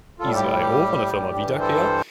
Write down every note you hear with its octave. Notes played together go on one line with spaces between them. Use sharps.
A2 G3 F4 A4
G4
G4
G2 E3 G3 G4
A4 C5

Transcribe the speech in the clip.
EasyIO von der Firma Wiederkehr